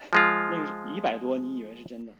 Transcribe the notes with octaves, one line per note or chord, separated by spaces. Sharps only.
F3 G#3 F4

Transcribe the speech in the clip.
那个是一百多，你以为是真的？